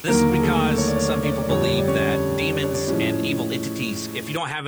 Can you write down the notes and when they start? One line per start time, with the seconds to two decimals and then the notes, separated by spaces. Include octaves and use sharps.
0.08 D#2 D3 F#3 A#3 A#4
0.39 G#4
0.42 A3 A4
0.78 C#5
0.88 D5
0.96 C#5
1.05 D5
1.14 C#5
1.23 D5
1.32 C#5
1.42 D5
1.48 F2 D3 G3 C#5
1.61 D5
1.69 C#5
1.78 D5
1.88 C#4 C#5
2.53 D5
2.64 C#5
2.75 D4 D5
2.88 A2 F3 G#3 C#4 C#5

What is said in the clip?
This is because some people believe that demons and evil entities, if you don't have